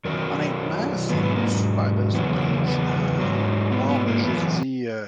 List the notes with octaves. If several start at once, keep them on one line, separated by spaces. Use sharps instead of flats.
F#2 D#3 F#3 A#4
G#2 F#3 B3
B3
A#3
E2 C#3 F#3 B3
A#3
B3
G#2 F#3
B3
B3
A#3
F#2 E3 B3